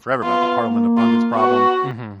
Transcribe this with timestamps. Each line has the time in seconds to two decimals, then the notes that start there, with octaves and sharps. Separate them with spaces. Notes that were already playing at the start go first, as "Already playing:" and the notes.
0.23 B3 F4
0.60 A#3
0.97 F4
1.34 B3 F#4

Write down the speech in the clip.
forever about the Parliament of Pundits problem, Mm-hmm.